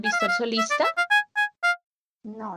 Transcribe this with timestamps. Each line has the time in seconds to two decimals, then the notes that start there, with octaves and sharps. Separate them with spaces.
0.05 G#5
0.13 F5
0.20 E5
0.28 F5
0.58 E5
0.71 D5
0.84 E5
0.97 F5
1.11 G#5
1.36 G#5
1.63 F5